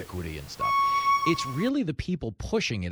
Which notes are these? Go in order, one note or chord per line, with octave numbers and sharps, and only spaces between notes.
C#6